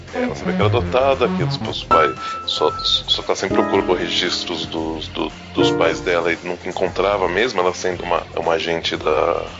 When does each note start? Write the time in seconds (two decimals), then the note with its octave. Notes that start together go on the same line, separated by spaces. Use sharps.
0.15 B3
0.29 C#2
0.45 F#3
0.63 G#2
0.80 F2
0.97 F#2
1.11 E2
1.25 F#3
1.40 C#3
1.61 A2
1.91 E6
3.51 G#3 D4 E4 G#4 A4 D#5
5.57 D3 F4 A#4